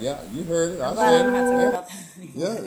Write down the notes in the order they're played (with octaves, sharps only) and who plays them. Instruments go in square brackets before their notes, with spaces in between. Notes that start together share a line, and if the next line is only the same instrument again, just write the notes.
[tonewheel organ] B3 B4 G5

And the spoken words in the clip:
Yeah, you heard it. I'm I glad said I don't it. have to worry yeah. about that.